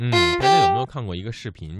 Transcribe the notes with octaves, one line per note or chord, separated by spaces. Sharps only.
F4
G4